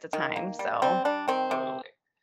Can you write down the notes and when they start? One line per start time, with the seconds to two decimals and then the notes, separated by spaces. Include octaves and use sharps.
0.13 D#3
0.36 A#3
0.59 G3
0.82 G3 C4
1.05 G3 D4
1.28 D#3 C4
1.51 C3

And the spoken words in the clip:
the time. So totally.